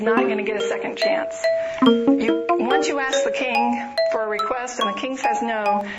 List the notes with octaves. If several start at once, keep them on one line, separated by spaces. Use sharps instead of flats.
A#3
C4 G4
A#4
E5
E5
C4
A#3 A#4
C#4
E4 A#4
F4
G4 A#4
C#5
G#5
E5
E6
C#6
G#5
G#5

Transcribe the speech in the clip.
not going to get a second chance. You, once you ask the king for a request and the king says no,